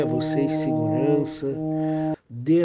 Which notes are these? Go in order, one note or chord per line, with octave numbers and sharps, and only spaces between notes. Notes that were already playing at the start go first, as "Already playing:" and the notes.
Already playing: D#3
D#3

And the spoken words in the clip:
a vocês segurança, dê